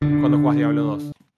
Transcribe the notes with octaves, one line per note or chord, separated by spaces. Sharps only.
D3